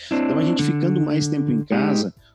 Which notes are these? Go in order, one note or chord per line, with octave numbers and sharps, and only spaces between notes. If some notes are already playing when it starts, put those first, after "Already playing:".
C4 D4 E4
D3
G#3 D#4 G4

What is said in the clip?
Então a gente ficando mais tempo em casa,